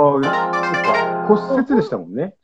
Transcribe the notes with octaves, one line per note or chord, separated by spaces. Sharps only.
F3 G#3 C4 F4 D5 D6
A#4 A#5
D5 D6
C5 C6
D5 D6
C3 F3 G#3 C5 C6
A#4 A#5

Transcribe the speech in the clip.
あ、そっか。骨折でしたもんね。